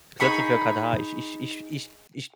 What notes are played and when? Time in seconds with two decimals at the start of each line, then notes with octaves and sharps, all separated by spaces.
0.20 D#4 G#4 B5 C#6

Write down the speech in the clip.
Klötze für Katar. Ich, ich, ich, ich, ich